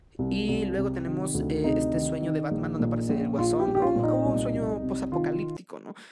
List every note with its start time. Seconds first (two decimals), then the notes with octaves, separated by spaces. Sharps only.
0.19 C2
0.48 C2
0.77 C3
1.06 D#3
1.34 D2
1.64 C3 D#4
1.93 D#3
2.22 D#3
2.51 A#1
2.80 A#2
3.09 A#1
3.38 A#1 F4
3.60 G4
3.67 A#1
3.75 G4
3.82 F4
3.96 A#2 F4
4.03 D#4
4.25 C2
4.54 C2
4.83 C3
5.12 D#3 F4